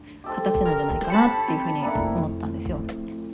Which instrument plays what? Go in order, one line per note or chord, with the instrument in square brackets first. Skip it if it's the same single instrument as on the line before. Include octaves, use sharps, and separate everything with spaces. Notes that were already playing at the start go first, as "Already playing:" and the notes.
[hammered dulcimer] G4 A4 C5
[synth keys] A#4
A5 B5 C#7
[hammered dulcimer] A#3 D4 E4